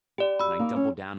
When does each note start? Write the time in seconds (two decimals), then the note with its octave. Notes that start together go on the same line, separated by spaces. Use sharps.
0.18 G4 D5 G5
0.39 F#4 B5 E6
0.59 A#3 D#4
0.76 C#4